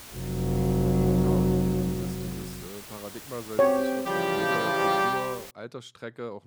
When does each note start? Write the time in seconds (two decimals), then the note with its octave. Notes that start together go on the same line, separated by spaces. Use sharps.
0.15 F1 F#3
3.59 C4 G4 C#5
4.06 C#3 E3 F3 G3 G4